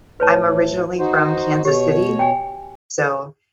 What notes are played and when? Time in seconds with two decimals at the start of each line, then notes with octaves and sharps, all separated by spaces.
0.20 A2 B4 C#5 A5
0.99 D#4 F#4 C5
1.65 B2 G4 C#5
2.19 G5 G#5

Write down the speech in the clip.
I'm originally from Kansas City. So